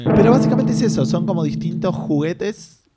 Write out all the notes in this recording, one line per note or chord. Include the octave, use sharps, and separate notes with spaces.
C3 D#3 E3 G#3 A3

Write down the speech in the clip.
Pero básicamente es eso, son como distintos juguetes.